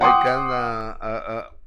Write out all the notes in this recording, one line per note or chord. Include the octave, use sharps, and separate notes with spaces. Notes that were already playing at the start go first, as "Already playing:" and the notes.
F#5 G5 C6 D6 D#6